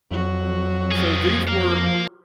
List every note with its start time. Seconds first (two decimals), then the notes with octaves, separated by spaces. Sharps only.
0.11 F2 F#3 F#4
0.91 F3 G#4
1.48 F3 A#3 F5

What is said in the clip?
So these were